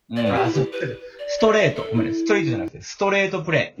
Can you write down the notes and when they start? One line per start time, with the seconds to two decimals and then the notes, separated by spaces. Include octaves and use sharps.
0.16 D5
0.26 B4
0.35 G4
0.44 E4
0.54 G4
0.72 B4
1.19 D5
1.38 D5
1.57 E5
1.76 A4
1.95 E4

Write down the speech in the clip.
うん。あ、スストレート。ごめんね。ストリートじゃなくて、ストレートプレイ。